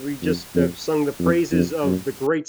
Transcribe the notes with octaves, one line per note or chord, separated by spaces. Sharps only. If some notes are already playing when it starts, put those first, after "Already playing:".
F2
F2
F2
F2
F#2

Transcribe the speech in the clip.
we just have sung the praises of the great